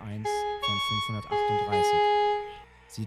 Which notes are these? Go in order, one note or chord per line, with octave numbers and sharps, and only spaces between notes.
G#4
C#6
G#4
G#4